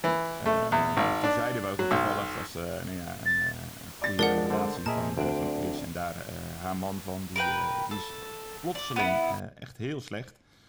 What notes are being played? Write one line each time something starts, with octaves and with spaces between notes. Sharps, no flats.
E3
A3
E2
G#1
D4
F#3
B1
A6
D5 A6
F3 G#3 D4 A#4 D5 F#5
D3 C5
A#2 G#4 A#4 D#5 E5 A5
D2 C4 D4
A#4 B4 G5
A4
D5
B3 E4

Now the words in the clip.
Ehm, en toen zeiden we ook, en toevallig was eh, nou ja, een, eh, een goede relatie van, eh, van Chris en daar haar man van, die, die is plotseling echt heel slecht.